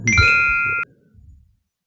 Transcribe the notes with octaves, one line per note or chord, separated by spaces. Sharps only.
C7
D7
F6
D#7
E7